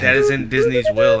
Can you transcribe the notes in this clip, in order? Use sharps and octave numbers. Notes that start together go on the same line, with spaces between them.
G#4
G#4
A#4
B4
D#5
C#5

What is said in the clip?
That is in Disney's will.